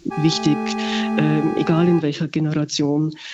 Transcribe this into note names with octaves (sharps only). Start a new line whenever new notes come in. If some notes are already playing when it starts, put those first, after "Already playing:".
A3 G4 G#5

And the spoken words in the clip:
wichtig, äh, egal in welcher Generation,